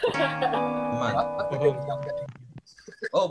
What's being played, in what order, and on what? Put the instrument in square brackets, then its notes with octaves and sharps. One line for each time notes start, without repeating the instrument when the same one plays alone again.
[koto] D#3 A#3 C#4
[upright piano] B3 [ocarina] D5 [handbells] G#5 D6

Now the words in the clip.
Teman. Oh,